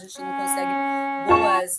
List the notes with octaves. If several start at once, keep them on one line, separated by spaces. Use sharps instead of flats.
C#4
F4 A5 C#6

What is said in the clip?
gente não consegue boas